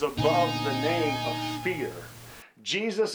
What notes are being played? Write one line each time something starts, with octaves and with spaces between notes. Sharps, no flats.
A#2 D3 B3 D#4 G#5